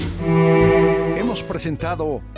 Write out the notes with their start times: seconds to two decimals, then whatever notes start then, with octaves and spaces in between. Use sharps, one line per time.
0.22 E3 G4